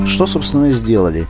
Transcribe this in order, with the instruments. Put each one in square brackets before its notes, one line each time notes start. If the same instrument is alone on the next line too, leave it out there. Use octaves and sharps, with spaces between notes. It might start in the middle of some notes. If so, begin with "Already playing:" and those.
Already playing: [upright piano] G2